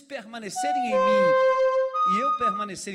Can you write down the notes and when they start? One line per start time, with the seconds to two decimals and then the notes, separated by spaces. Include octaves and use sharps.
0.55 F#5
0.90 C5
1.93 D#6